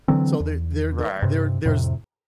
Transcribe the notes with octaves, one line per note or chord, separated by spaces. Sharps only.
D3 E3 F#3 C4
E2
G2 C3
F2 A2 C3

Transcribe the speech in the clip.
So there, there, right. there, there's